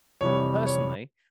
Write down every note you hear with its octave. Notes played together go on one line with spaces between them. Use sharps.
F2 C3 E3 G3 C#5
C#5